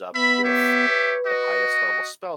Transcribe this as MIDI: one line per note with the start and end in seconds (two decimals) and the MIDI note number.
0.14 0.89 59
0.14 0.39 76
0.14 0.39 83
0.43 1.16 67
0.43 1.16 73
0.43 1.16 76
0.89 1.76 71
1.25 2.07 66
1.25 2.07 75